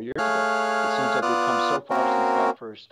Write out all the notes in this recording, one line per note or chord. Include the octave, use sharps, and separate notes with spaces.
A3 G#4 C#5 F5 F6 F#6
B3 F4 D5 D#6 F6 F#6
A#3 C4 C#4 F#4 A#4